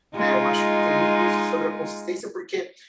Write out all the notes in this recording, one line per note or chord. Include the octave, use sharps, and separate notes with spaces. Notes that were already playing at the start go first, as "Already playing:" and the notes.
G#3 D#4 F4